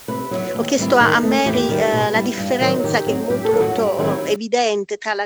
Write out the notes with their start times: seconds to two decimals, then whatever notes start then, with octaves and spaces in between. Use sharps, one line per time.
0.08 C3 B4
0.31 F#3 B3 E4
0.55 D#2
0.78 D#3 G3 C4 E4
1.01 D#3
1.23 A3
1.28 D#4
1.46 E2 G4
1.69 D#3 G3
1.93 B2
2.15 G3 B3 E4
2.38 G2
2.61 D#3 F#3
2.84 D#3 G4
3.07 F#3 C4 D#4
3.30 F#2 G4
3.45 A4
3.53 D#3 F#3
3.60 F#4
3.75 G2 G4
3.98 D#3 F#3 C4 E4